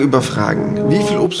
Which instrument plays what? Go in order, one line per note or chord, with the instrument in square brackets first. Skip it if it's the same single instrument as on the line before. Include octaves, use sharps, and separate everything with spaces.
[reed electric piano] F#2 C#3 E3 A3
[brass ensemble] G#3
[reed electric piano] D#2 C#3 F3 A3 D4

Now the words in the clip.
über Fragen. Wie viel Obst